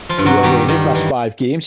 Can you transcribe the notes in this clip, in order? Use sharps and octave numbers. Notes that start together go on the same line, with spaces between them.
F3 F4
G2
F#3 F#4
D#3 G3 G4
D#3
E3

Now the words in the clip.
ERA in his last five games.